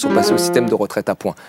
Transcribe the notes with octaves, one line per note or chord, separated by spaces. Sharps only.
C#4
G3
F4
G#3
F3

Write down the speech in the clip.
sont passés au système de retraite à point.